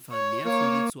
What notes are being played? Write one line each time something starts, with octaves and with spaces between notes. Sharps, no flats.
C#5
A#3 C#5